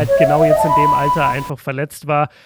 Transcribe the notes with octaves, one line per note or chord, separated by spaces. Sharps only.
C#5
E5
F#5
E5
D#5
A5
B5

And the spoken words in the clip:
halt genau jetzt in dem Alter einfach verletzt war.